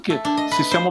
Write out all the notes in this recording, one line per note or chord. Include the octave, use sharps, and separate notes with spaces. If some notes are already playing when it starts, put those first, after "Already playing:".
A3
D4
D#5
B4
C5